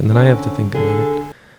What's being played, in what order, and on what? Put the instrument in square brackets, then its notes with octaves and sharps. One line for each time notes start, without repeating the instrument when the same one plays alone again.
[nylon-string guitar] D3 C4 [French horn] C#4
[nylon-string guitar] D3 G#4 [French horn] A4